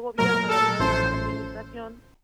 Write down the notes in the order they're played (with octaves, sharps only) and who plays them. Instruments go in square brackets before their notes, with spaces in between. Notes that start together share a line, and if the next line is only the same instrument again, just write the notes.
[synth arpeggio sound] A#2 F#3 A3 [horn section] A#4
[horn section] A4
[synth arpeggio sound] A1 A2 F3 A3 C#4 [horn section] C5